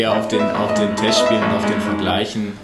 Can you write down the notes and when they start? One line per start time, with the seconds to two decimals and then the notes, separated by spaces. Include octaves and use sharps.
0.10 A2 D#5
0.32 B3
0.39 E5
0.54 A1
0.69 D#5
0.76 G#3
0.98 A2
1.08 E5
1.16 B3 D#5
1.26 E5
1.41 A1
1.63 G#3
1.85 G#2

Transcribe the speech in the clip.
eher auf, den, auf den Testspielen und auf den Vergleichen.